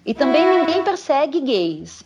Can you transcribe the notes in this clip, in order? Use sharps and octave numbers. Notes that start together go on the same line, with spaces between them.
E4 F#4